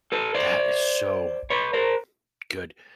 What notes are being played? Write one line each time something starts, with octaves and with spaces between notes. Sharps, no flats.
A4 B4
C5 D5
B4 C#5
A#4 C5